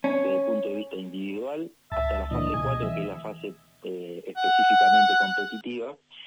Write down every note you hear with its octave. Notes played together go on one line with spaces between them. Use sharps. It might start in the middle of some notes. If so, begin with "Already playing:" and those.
C#4
C#2 E5 A5
A#2 D3 E3 D#5
B2 G#5
E3 E5
F#5